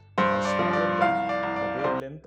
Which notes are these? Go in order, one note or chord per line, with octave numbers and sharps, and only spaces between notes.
G2 C5
D5
F3
D5
C2 F5
D5
C2
D5
D5
C3 C5